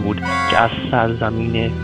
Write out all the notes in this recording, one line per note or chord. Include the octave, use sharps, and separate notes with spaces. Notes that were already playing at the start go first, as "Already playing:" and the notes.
C#5 F5 F#5 B5